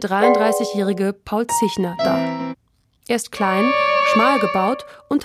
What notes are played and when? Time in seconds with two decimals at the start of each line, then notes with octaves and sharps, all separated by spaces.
0.20 G#4 B4 D5 F#5 G5 C6
1.49 A#5
1.99 E3 C4 E5
3.40 C#5 D5